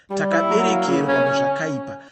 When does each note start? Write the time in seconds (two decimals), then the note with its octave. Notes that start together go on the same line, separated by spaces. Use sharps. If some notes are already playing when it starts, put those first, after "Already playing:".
0.11 G3
0.30 E4
0.50 F#3
0.68 A#3
0.87 C#3
1.05 C#4
1.24 C#4